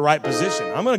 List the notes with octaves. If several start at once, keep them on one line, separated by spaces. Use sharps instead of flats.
D#4 F4 G#4 A4 C5 D#5 F5